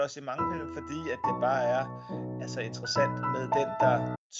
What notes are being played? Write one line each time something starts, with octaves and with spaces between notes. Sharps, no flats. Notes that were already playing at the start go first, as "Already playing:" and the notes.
E2 E3 B5 E6
B1 B2 F#3 A5 C#6
B1 B2 F#3
F#6
B1 B2 F#3 B5 E6
B5 E6
E5 A5
B1 B2 F#3 E5 A5